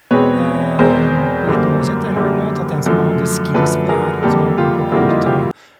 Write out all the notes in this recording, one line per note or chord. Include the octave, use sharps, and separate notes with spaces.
E2 B2 G#3 C4 B4 C#5
E2 B2 G#3 C4 A#4 C5
F#2 D3 G3 A#3
F#2 D3 G3 A#3
F#2 D3 F3 A3
F#2 D3 F3 A3 A4 B4
G#4 A#4
F2 D3 G3 A#3 G4 A4
F4 G4
F2 D3 G3 A#3 E4 F#4
D#4 F4
F4 G4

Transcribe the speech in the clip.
uh, på vitnemålet sitt, eller vil du ha tatt en som hadde skills på det her? Som er god på å prompte og